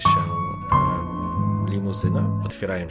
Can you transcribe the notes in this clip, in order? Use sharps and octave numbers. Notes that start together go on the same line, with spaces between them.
G2 D#3 F#3 C#6
E2 C#3 F#3 B3 C6
G#2 D#3 G#3
G#2 E3 G#3 C#4